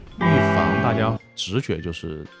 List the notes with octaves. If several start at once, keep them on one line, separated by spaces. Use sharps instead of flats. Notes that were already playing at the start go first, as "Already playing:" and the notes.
G2 E3 G#3 C#4 G4